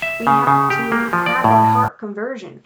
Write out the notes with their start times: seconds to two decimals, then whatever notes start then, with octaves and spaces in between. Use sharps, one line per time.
0.02 E5
0.27 C#3
0.47 C#3
0.70 G4
0.92 A#3
1.13 F3
1.26 D5
1.44 A2